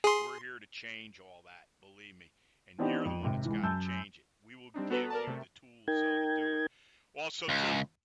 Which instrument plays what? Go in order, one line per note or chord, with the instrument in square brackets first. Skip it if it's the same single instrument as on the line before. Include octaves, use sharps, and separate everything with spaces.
[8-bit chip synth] G#4 C6
[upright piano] E3 B3 C4 D4 D#4 G4
F2
G#1 C3
C#2 E3
F#2 A5 E6 G6
[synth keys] G3 C4 D4 D#4
B3 F#4 A4 B4 A#5
A#4 D5 A5
C3 A3
[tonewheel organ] D#4 A#4 G5 G#6
[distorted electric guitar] C#2